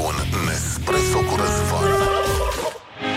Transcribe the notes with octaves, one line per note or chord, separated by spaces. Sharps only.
F#4
G#3
G4